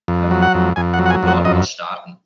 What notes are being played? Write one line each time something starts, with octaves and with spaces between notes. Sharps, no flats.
F2
F#3
F#5
F2
F2 G#5
F#5
F#3
F#5
G#5
F2 F#5
F#2 D#5